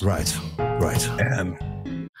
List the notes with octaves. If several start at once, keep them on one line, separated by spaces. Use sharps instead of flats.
E2 D#3 A3
E1 A#2 G#4 F5
G1
E3 C4 C#4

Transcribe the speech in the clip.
Right. Right. And